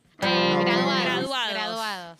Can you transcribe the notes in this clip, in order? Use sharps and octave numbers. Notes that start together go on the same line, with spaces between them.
F3 G3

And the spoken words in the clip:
Eh, graduados, graduados.